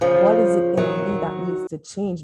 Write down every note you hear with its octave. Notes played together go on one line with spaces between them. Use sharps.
C#3 F3
D#3 F#3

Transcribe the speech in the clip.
What is it in me that needs to change?